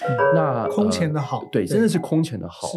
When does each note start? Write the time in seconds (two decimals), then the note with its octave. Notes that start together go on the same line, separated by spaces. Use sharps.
0.01 B4 F5
0.18 G#4 A#4 C#5 D5 A#5 B5
0.65 G#4
1.19 F#5
1.94 F#5